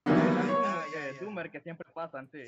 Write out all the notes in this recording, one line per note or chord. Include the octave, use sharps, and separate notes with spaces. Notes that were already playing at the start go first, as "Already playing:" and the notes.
D#3 E3 F#3 G3 A#3 B3
C#5